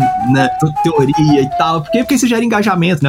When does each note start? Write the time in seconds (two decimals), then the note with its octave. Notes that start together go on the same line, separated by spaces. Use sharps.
0.01 F#5
0.20 G5
0.38 F#5
0.58 G5
0.76 G#5
0.95 A5
1.13 G#5
1.28 F5
1.32 F#5
1.51 F5
1.89 E5